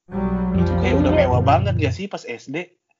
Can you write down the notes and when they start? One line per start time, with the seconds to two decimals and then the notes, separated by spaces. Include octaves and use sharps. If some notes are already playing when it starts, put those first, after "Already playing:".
0.11 B1 F#3 G3
0.54 B1 F2 F3 G3
1.32 F#2 A#2 D3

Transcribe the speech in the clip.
Itu kayak udah Iya. mewah banget gak sih pas SD?